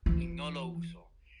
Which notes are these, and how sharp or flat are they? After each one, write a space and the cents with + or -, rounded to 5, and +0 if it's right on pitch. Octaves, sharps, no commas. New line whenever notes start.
F3 -45